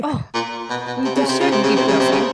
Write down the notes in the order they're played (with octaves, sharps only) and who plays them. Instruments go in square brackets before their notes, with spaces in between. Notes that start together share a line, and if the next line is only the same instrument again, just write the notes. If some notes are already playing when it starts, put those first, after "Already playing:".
[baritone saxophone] A#2
B2
B2
C3
C#3
C3
C#3
C3
C#3
C3
C#3
C3
C#3